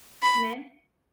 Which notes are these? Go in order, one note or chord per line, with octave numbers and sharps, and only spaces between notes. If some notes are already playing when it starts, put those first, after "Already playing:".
B5